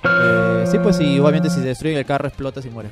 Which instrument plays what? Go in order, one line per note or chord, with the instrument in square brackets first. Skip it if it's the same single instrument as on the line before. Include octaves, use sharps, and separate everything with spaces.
[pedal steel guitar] F3 C5 C#5 F6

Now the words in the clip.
Eh, sí, pues sí, igualmente si se destruye el carro explotas y mueres.